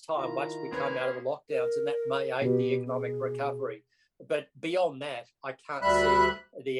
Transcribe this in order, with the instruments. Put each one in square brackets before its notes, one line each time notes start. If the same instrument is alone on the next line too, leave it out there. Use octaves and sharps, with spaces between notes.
[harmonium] D#3 A#5 [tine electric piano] E4 F4
[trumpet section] A#3 C#4 G#4 [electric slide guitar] C4 C#5 [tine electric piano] B4
[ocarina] A#4
[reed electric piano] B2 [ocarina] G4
[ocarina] G#4
[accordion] D2 G3 E5 B5 F#6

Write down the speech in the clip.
time once we come out of the lockdowns, and that may aid the economic recovery. But beyond that, I can't see the